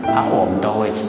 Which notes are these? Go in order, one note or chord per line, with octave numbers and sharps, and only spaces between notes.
G5
A2 E5
G3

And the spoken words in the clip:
啊，我们都会